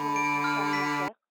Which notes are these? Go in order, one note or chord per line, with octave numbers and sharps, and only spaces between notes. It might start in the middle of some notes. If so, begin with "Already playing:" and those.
Already playing: D3 B5
D7
F6
B6